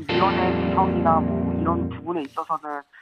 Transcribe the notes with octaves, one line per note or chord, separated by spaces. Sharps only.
F2 A#2 G3 A#3 F4 A4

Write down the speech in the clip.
위원회 구성이나 뭐 이런 부분에 있어서는